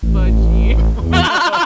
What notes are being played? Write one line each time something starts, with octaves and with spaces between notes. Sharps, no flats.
A1
E2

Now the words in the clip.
fudgy.